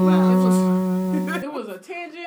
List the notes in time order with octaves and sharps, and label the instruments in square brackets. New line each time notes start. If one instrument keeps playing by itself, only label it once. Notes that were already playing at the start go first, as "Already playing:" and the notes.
Already playing: [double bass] F#3